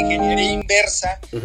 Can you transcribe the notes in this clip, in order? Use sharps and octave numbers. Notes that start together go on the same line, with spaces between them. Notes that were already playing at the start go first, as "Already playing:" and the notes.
Already playing: D#3 G#3 D#5 F5
G#3 G5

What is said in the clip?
ingeniería inversa